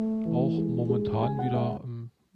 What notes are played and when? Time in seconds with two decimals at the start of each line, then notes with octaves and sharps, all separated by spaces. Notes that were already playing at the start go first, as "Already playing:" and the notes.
Already playing: A3
0.25 E3
0.58 G#3
0.89 G#3
1.22 G#3 G#5
1.39 F#5
1.54 G#3 E5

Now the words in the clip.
auch momentan wieder ähm,